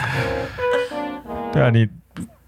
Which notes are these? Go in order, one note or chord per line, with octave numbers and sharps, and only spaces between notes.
D#3 F3 C4 C#4 A#4 C5
B4
F#3 A#3 C4 D4
E2 G#3 A#3